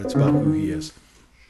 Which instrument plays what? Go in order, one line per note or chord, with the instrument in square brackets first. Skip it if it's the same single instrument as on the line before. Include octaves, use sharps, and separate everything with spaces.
[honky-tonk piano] B3
C#3
D3
B3
D#3